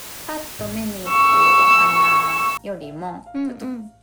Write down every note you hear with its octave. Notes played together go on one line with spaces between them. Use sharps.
C#6 E6